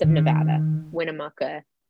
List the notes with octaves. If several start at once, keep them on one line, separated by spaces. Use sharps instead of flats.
D#3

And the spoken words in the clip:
of Nevada, Winnemucca,